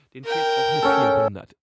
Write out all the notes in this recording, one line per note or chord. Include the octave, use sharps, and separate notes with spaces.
A#4 G5
C#4 A4